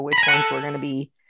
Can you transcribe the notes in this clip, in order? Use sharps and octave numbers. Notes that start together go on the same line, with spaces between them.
B5
A#5
G#5
F#5
A4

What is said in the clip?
which ones were going to be,